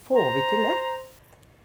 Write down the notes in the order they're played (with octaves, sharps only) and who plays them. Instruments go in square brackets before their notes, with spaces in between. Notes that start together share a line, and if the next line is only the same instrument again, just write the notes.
[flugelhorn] C5 [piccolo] A#5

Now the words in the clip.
Får vi til det?